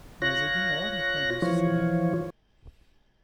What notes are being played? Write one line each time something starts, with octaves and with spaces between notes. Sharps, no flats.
F4 C#5 F#6 A#6
E3 F3 F4 C#5